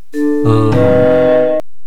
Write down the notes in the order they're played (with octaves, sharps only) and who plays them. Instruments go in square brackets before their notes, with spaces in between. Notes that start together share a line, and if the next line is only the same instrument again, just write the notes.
[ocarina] D4 [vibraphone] A4
[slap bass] F1 [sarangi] D#3 [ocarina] C4 [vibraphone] B4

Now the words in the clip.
Um,